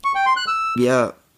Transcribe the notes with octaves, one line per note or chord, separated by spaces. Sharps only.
C#6
G5
C6
F#6
E6